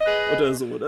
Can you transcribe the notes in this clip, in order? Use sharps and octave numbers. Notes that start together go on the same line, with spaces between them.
G#4 B4 D#5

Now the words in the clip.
Oder so.